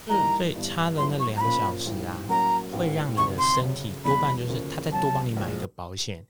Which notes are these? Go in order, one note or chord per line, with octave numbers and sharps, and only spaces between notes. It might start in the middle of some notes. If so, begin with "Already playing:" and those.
G2 E3 G3 A#3 D#4 A#5
G1 G2 E3
G2 D#3 F#3 B3 E4 C6
C#6
A#5
A#2 F3 A#3 C#4 F4 B5
A1 G#2 E3 G3
A2 F#3 A#3 C#4 F#4 A#5
A1 G#2 E3 G#3 B3
D2 C3 D#3 C#6
C6
F#2 C#3 F#3
E2 B2 G3 B5
D2 C#3 F3 A#3 C#4
C#2 B2 F#3 A5
A#1 A2 F3 G#3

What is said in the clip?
嗯，所以差的那两小时啊，会让你的身体多半就是它再多帮你买一个保险。